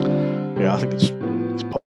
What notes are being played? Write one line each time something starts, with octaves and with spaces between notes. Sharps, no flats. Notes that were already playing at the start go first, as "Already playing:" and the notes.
Already playing: D3 G3 C4 F4
C3 G3 C4
A2 F3 B3